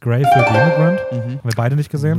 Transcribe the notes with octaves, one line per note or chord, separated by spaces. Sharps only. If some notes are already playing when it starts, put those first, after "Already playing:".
F5
G5
D5
A5
C5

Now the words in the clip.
Gray für The Immigrant. Mhm. Haben wir beide nicht gesehen.